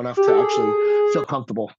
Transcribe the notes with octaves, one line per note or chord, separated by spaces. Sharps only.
G4
A4
G#4